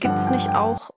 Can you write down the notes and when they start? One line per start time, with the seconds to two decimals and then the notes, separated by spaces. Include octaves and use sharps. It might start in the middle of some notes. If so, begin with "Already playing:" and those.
0.04 G2 D3 F3 F#5
0.27 G5
0.48 G5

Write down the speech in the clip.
gibt es nicht auch